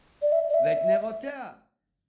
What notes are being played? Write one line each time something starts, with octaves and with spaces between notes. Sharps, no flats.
D5
E5
D5
E5